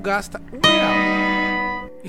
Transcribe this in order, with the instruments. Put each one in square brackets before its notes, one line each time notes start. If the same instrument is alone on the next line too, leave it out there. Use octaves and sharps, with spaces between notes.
[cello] G3 D#4 [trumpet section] B3 B5 [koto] D#5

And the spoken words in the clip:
gasta um real. E